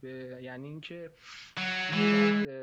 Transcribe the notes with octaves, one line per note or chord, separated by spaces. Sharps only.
F#3
E3 G#3